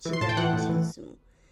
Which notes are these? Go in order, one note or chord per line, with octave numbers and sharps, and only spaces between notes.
E3
C6
A2 A5
G5
E3 F#5
A2
E3